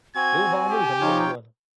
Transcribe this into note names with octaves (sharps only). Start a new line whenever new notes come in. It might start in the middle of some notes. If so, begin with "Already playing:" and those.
C4 F#4 G#5 G#6
G4
F3 D#4 F4 C#5 G5